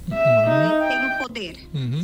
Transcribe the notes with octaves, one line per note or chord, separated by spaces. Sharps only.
E5
D#4
G5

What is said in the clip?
Uhum. Como eu tenho poder uhum.